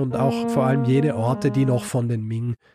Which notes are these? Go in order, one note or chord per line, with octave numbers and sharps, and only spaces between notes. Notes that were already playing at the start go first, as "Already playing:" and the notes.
A#3
A#3
G#3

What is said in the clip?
und auch vor allem jene Orte, die noch von den Ming